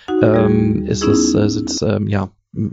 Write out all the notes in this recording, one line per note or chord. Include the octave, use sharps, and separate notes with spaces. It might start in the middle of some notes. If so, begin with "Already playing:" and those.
D#4 F#4 F#5
D#2 G3 G#4
B3 C#4 D#4 E4 G#4